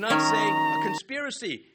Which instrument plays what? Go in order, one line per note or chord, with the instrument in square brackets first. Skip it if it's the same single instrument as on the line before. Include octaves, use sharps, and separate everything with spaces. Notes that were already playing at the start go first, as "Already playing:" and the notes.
[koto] D#3 C#4 [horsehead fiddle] A#5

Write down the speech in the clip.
not say a conspiracy